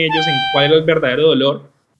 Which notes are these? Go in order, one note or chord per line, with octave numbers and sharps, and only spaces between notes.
A5
G5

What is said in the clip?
ellos en cuál era el verdadero dolor